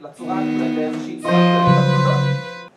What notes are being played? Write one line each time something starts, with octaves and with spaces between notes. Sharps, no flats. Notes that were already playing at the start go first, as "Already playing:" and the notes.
D#3 B3
F3 F4 C5 D#5
C#3 F#3 G3 B4